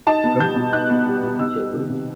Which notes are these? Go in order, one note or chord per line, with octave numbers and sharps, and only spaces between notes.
D#4 A5
B3
G3 G6
B2
D#4 F#6
B3
G3
B2
D#4 E6
G3
D#3
C3